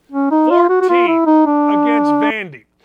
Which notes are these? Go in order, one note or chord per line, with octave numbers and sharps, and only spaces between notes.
C#4
D#4
F4
F#4
F#4
F4
E4
D#4
D4